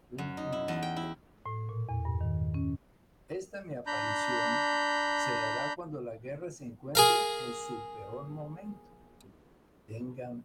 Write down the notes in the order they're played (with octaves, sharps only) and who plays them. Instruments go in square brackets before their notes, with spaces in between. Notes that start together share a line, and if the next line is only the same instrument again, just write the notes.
[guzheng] F#2
D#4
E4
E2
G5
E4
[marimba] A2
A#2
E2
G2
D#3
C#4
[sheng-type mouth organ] D4 A#5 B5 G6
[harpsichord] G#4 A#4 F5